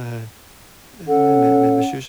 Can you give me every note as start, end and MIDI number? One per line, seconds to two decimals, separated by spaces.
1.08 1.88 61
1.08 1.81 69
1.08 1.91 78